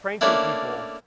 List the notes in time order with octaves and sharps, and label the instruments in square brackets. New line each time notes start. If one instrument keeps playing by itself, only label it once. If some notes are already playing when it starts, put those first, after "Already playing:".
[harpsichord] A3 A#3 C#4 D4 E4